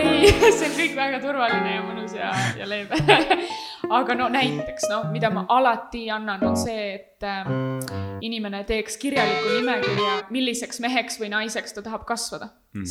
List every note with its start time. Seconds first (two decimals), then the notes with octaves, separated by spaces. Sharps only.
0.03 E3 A#3 C#4 E4
1.48 F#3 G4 G#5 F6 G#6 C7
2.99 D3
3.19 C#5
3.34 F4
3.50 A5
3.84 F4
4.14 F4
4.42 D3
4.59 D#5
4.83 D#5
5.03 D#3
5.31 F#3
6.42 F#2 A#3 C#5 D#5
7.44 C3
7.89 G2
9.17 A4 F#5 C6
9.47 B4
9.61 B4
9.83 C2 G4
9.97 G#4 C6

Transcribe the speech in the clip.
ei, see on kõik väga turvaline ja mõnus ja, ja leebe aga no näiteks noh, mida ma alati annan, on see, et äh, inimene teeks kirjaliku nimekirja, milliseks meheks või naiseks ta tahab kasvada -hmm.